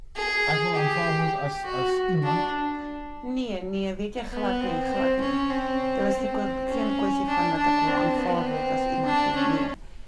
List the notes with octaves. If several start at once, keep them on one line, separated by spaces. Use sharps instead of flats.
G#4
G4
F#4
D4
B3
C4
C4
C#4
C4
C4
C#4
D4
D4
C4
B3
C4
D4
C#4